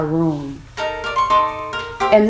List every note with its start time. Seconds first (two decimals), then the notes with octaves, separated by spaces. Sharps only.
0.77 D#4 A4 A#4 A#5
1.04 A#4 D5
1.16 C6 C#6
1.30 D#4 A4 C6 D6
1.73 A#4
2.00 G4 A#4 C5 E5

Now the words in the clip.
room. And